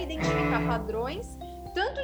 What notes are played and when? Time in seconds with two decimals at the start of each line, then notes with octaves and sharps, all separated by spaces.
0.19 D3 E3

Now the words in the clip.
identificar padrões tanto